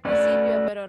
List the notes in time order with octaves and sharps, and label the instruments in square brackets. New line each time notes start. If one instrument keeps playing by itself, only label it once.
[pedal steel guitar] A3 C#4 F#4 B4 [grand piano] D5